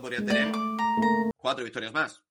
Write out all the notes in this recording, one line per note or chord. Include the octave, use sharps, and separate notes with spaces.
G#3
A3 D5
D6
A#5
A3
A#3 A#5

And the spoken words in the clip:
podrían tener cuatro victorias más.